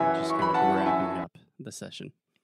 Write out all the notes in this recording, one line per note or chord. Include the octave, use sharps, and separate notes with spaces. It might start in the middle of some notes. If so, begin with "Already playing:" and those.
Already playing: F#2 E3 E5 G#5
C#6
E3 B5
F#5 A5
A5
F#2 E5 G#5